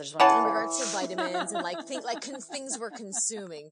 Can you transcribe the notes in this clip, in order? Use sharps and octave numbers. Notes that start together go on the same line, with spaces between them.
E3 C#5 F#5 A5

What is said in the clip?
I just want to be in clear. regards to vitamins and like think like things we're consuming.